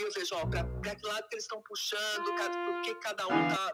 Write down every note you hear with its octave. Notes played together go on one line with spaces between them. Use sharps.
B1
F4
D3 E3 B3 F5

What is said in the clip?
eu vejo para que lado que eles estão puxando, o que cada um está